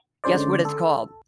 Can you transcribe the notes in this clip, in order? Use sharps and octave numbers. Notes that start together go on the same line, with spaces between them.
D3 G#3 C#4 C5 D5
A4